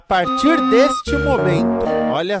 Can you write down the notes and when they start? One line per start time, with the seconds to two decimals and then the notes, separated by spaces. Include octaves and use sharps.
0.24 C4 D#6
1.07 D2 A#4
1.38 F#2 D3
1.58 A#3
1.86 D#3 D5